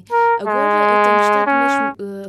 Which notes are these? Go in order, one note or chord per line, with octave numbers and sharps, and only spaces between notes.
A#4
G#3
C#4